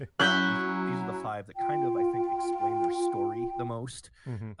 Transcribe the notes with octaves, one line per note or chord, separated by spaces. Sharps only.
F#3 C#4 E4 F#6 G6 B6
F4 G5